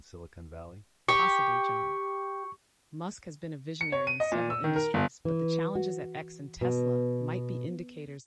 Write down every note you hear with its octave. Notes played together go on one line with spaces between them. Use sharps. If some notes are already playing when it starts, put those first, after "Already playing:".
G4 C#6
C#7
C#5
D#7
D#5
A#2
E6
D#3
A#4
G1
E3
F#4
B2